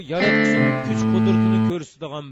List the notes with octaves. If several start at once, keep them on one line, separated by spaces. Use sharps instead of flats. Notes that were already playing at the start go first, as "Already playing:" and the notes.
D3 A3 C4
C3
A2